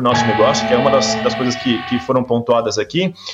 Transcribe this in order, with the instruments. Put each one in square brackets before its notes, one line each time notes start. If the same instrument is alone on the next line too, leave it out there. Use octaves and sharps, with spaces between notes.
[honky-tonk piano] A#2 G#5 G#6 [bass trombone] A3 [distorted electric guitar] F#4 G4 [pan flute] E5